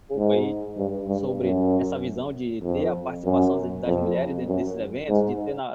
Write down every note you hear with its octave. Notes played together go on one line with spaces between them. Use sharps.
G#2
G2
G2
F#2
F2
F#2
F2
F#2
G#2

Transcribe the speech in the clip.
pouco aí sobre essa visão de ter a participação das mulheres dentro desses eventos, de ter na,